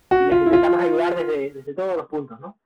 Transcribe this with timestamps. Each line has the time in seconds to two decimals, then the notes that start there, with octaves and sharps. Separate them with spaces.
0.11 F#4
0.32 F4
0.46 E4
0.53 F4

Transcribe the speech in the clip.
y les intentamos ayudar desde, desde todos los puntos, ¿no?